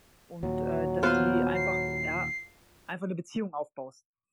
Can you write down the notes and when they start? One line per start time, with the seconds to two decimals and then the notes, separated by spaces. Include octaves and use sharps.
0.43 D#2 A#2 F#3
1.03 B3 F4 B4 C5
1.55 C7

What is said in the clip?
und äh, dass die einfach ja einfach eine Beziehung aufbaust.